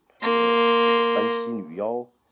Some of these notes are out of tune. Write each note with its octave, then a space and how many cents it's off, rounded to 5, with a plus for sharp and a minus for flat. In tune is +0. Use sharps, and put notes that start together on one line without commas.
A#3 +0 C6 +0